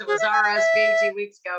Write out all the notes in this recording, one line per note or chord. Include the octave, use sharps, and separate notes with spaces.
G#4
E5
G#5
G#5
E5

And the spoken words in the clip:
It was RSV two weeks ago.